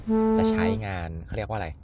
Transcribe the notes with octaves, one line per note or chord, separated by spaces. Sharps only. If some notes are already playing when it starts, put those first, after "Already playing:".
A3